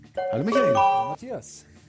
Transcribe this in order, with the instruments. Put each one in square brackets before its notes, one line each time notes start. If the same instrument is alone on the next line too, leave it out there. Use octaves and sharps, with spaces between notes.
[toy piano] C#5 F#5
G#4 C#5
[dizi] G5 [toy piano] B5 D6